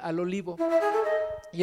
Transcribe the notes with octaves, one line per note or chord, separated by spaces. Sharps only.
E4
E5
G#4
A4
D#5